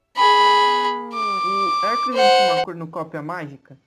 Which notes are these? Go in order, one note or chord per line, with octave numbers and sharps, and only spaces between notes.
G#4 B5
D6
C5 F#5